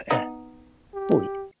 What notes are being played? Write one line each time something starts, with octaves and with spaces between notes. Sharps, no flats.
B3 D#4
G4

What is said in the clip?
Eh. Poi